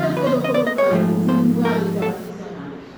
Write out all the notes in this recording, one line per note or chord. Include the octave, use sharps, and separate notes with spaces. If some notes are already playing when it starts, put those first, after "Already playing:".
Already playing: F2 D3 G3
B4
C5
D#5
D5
D#5
C#5
G#2 F3 A3
C5
A#4
A4